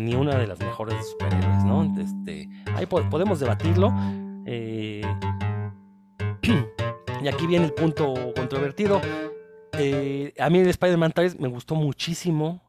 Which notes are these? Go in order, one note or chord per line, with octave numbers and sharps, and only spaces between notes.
F#2
G#2
A#2
A2
G2
F#2
G2
G#2
G2
G#2
G#2
G#2
G2
G2
G2
G#2
G#2
A2
A#2
B2
C#3
C3
D3
D#3
D#3
D3
D#3
E3
D#3
D3
D#3
D#3
D3